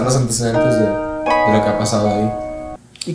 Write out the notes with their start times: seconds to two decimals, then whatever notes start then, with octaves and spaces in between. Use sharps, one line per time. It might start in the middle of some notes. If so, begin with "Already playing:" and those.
0.54 D#4 A#4 G5
1.26 B3 C#5 D#5 G#5 B5
2.05 F#5